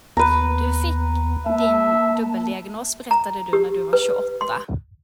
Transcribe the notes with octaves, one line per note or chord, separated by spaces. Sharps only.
D#2 B3 B4 A#5
A#3 E5 A5
A#5
G4
B4
C6